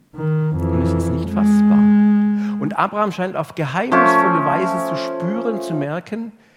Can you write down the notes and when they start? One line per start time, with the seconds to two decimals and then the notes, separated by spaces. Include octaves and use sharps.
0.16 D#3
0.56 F2 E3
1.29 G#3
3.92 F3 A3 C#4